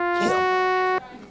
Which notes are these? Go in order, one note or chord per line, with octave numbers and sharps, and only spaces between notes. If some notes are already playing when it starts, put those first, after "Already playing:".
Already playing: F4
F#4